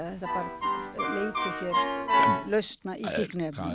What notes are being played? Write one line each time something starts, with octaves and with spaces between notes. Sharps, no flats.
B3 E4 G4 A5 B5
G3 B3 D4 G4 A#5 C6
A#3 D#4 F#4 C6 D6
A#3 D#4 F#4 C6 D6
A#3 C#4 F4 A#5 C6
A3 C#4 F#4 A5 B5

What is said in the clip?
að þetta bara leiti sér uh, Já. lausna í fíknefnum.